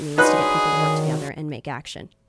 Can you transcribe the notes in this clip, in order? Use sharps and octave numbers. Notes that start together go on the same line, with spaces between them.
F#3 G#3 D4 D#4 G#4 B4 F#6
D#3